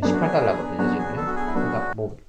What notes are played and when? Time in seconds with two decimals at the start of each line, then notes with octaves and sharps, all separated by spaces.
0.02 F#3 B3 D4 G#4
0.13 F#4
0.22 G#4
0.79 F#3 B3 D4 F#4
0.98 G#4
1.17 A4
1.27 F#4
1.36 G#4
1.47 E4
1.55 F#3 B3 D4 F#4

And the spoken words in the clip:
18달러거든요, 지금요. 그러니까 뭐,